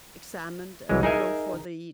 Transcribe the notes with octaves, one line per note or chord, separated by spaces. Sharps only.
C2 E3 F#3 G#3
D#4 G#4 A#4 E5 G#5